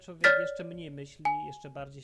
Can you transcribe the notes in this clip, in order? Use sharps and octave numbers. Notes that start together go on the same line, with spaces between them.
C#5 D5 F6 A6 B6
G#5